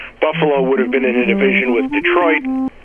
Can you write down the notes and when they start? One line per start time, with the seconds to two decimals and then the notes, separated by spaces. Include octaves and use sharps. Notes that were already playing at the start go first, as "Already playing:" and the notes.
0.33 E3
0.56 F3
0.76 A3
0.85 B3
0.95 B3
1.05 A3
1.14 B3
1.24 G3
1.64 B3
1.77 C4
1.90 D4
2.03 F4
2.23 D4
2.42 C4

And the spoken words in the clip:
Buffalo would have been in a division with Detroit,